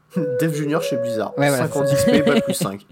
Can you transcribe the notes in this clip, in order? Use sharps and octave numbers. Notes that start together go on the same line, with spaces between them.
B4
A4
G#4
B4
C#5
B4
C#5